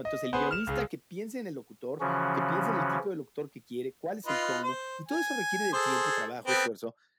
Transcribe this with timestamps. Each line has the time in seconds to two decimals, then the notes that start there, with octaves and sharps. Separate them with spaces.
0.05 D#5
0.33 B3 G#4 B4 C5
0.51 F6 E7
0.67 C#2 C#3
2.00 C#3 E3 F3 C#4 F#4
4.26 D#4 F4 B4
4.63 C5
5.08 G#5
5.73 G#4 A4 C5
6.47 B3 C4 A4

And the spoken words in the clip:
Entonces, el guionista que piense en el locutor, que piense en el tipo de locutor que quiere, cuál es el tono, y todo eso requiere de tiempo, trabajo, esfuerzo.